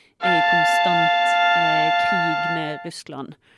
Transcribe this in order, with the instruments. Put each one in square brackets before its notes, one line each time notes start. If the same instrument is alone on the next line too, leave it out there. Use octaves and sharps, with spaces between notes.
[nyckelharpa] F5 A5